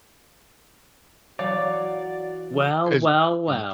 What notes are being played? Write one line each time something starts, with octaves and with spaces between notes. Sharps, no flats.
E3 F#3 F#4 C#5 D5 F5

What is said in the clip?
Well, well, well.